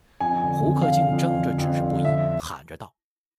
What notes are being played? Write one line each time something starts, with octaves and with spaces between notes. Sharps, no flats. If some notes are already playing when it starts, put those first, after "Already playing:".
F2 G#5
D3
F2
F5
D3
F2
D3
F2
D3
F2 E5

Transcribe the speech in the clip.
胡克敬争着只是不依，喊着道。